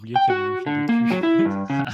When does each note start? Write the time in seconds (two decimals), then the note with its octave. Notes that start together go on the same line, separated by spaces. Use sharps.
0.16 G5
0.30 F#4
0.66 D3
0.89 A#3
1.11 F#3
1.23 E4
1.45 G2
1.70 C#3